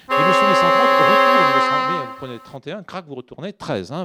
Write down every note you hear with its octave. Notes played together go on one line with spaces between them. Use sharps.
C4 G#4 C#5